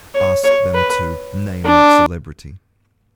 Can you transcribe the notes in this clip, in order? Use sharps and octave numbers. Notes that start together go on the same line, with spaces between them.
C#5
C#5
B4
D4